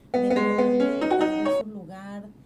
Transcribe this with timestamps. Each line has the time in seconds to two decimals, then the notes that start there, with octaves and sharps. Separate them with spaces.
0.14 B3
0.30 B3
0.36 G#3
0.58 B3
0.80 C#4
1.01 D#4
1.11 F#4
1.21 D#4
1.45 C#5